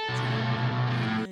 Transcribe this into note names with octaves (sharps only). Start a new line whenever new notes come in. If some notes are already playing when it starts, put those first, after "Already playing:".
Already playing: A4
B2
A3
B2
B2
B2
A3
A2